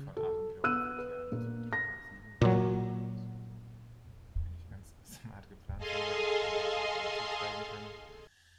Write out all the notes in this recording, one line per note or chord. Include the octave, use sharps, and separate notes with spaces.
A4
B3 E6 F#6 D#7
B4
A#2 A#3
A#6
A#2 F#3
G#4 A4 D#5 F5 G#5 C6